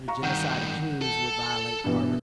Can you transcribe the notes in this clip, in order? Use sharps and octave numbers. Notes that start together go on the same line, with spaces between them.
F5 A#5 C#6
G2 D#3 F#5 G6
A4
G2 B2 E3